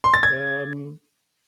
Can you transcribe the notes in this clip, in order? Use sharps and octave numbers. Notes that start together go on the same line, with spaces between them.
C6
A6
G#6